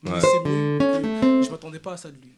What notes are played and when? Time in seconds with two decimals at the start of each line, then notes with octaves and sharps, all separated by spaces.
0.24 C5
0.45 D3
0.80 C#4
1.04 A3
1.22 C4